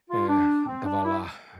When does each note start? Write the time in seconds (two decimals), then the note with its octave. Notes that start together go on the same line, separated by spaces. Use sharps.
0.10 F4
0.29 D4
0.66 C4
0.85 D4
1.04 E4